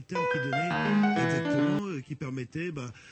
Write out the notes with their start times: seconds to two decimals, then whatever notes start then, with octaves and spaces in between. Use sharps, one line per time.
0.15 B4
0.31 G6
0.53 F5
0.70 D#2
0.85 G#3
1.03 F#5
1.16 E3
1.45 D4
1.59 D3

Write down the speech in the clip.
terme qui donnait exactement euh, qui permettait bah,